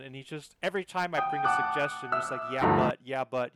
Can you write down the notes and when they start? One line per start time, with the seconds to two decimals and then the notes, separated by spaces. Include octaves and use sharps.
1.17 G5 D#6
1.44 F#5 A5 D6 F#6
2.12 E5 E6
2.61 D2 G2 D#3 F3 A3 A#5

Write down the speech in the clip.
And he's just every time i bring a suggestion it's like yeah but yeah but